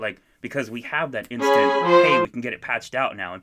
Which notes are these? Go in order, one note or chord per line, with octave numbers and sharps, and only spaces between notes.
C#4 G#4 G#5 B5
F3 C5